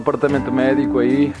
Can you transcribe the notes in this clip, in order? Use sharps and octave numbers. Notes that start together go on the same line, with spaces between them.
G2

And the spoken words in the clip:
departamento médico aí,